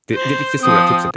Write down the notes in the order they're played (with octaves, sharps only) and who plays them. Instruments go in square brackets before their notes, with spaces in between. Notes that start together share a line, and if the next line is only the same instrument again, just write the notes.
[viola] C5
[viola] F3 C4 [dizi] D#6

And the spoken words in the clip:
Det, det, riktigt stora tipset